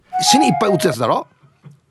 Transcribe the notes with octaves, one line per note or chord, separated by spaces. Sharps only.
F#5
G#5
F#5
F5
D#5